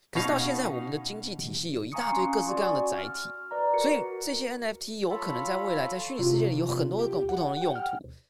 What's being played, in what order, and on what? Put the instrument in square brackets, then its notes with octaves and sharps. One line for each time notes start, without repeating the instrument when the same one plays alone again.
[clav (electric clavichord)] B2 C#4 D#4 F5
[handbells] F5 G#5 A#5 C#6 D#6 C#7
C#4 C6
F#4 D5 G#5 C#6
F6
B4 D5 A#5
F#4 A#4 C#7
[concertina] F4 A4 C#5 A5 B5
[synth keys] C3 F4
G4
F#5
F#5 G5
F6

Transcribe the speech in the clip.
可是到现在，我们的经济体系有一大堆各式各样的载体，所以这些 NFT 有可能在未来在虚拟世界里有很多种不同的用途。